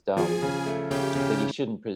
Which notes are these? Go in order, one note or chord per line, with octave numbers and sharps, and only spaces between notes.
F3 G#4 G#5
C#3
A3
C#3 G4 G5
C#3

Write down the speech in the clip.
dumb that he shouldn't